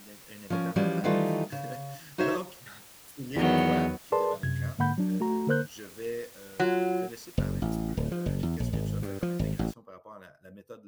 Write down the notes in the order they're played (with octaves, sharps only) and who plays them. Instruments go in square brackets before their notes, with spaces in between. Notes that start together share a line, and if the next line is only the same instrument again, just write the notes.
[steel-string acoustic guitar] F3 C#4 A#4
E3 F3 G3 C#4 F#4
D#3 E3 G3 A3 D#4 F4
C#3
D#4 F#4 C5 C#5 E5
[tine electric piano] E2 [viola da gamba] D#3 F#3 B3
[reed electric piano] G#4 A#4 B4 D5 A5 C6
F#2 C3 G#6
G#2 D3 A#3 F#5 B5 G6
F#3 D4
A3 F#4 A#5
D3 A#3 A#4 C5 F#6 G6
[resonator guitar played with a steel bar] F#3 [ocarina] F4
[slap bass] F#1
A1
D1
F3
F#1
E2
A#1
G#1
G2
F3
G#1
A1